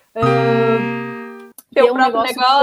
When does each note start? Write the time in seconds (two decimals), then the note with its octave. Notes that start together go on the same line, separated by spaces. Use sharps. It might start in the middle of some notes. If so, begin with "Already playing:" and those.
0.22 C3 A#3 G4 D#6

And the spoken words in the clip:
uh, ter um próprio negócio.